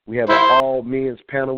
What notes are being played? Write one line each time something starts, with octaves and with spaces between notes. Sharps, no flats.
E4 C5